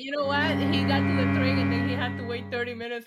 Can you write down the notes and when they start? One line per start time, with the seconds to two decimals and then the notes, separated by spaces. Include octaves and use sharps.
0.22 G2 C#3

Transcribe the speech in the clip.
you know what? He got to the train and then he had to wait 30 minutes